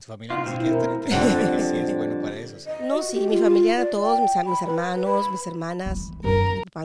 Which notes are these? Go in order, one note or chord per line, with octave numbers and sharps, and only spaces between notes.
B3 D#4 F4
D2 B2 C4
E4
A#4 C5
F2 D3 G3 C4 F#5
D#5
F#4
G4
F4
D5
G5
B5
B4
B5
E3 G#3
F#2 D4 A#4